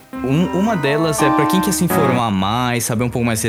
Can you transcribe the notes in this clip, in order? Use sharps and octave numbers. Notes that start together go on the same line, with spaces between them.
C4
G3 A#5
D#4 B4 B5
A3
D#4 F4 D5 G5 A5 D6
A2 F#3 B3 C#4 D#5 G#5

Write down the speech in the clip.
um- uma delas é pra quem quer se informar mais, saber um pouco mais a